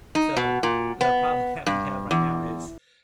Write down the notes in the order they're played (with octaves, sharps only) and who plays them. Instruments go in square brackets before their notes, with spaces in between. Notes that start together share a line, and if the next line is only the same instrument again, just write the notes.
[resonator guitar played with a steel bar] D#4
B2
A#2
B3
G2
E2